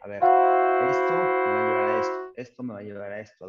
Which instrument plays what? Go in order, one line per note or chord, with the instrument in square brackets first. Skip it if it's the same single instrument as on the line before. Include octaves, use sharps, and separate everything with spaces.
[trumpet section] E4 C5 [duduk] F#4 [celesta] F5 F#5